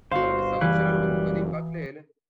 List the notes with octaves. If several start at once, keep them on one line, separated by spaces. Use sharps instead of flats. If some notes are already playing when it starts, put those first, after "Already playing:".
G1 F#4 C5 F5
F#1 E3 G3 B4